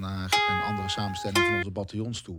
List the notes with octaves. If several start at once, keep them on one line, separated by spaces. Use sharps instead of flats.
G#4
F4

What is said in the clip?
naar een andere samenstelling van onze bataljons toe.